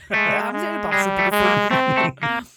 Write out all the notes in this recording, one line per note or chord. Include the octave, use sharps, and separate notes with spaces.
G#3 A3
G#3
G3 G#3
A3
G#3
A#3
A3 C4
A3
A#3